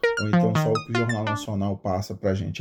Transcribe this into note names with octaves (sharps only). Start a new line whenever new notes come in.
A#4
F6
F3
D#3
D#6
F4
A6
D4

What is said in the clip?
ou então só o que o Jornal Nacional passa para a gente.